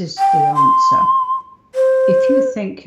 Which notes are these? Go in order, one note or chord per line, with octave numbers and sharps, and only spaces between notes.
G5
C6
C5